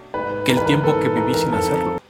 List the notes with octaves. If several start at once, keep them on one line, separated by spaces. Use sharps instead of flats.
G#2 B4
E3 A#4
B4
A#4
G#2 A4
E3 A#4
A#4
F2 A4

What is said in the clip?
que el tiempo que viví sin hacerlo.